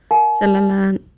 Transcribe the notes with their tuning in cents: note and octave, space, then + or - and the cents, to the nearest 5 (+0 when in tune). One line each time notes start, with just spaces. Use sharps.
A#4 +0 F5 +35 G#5 +45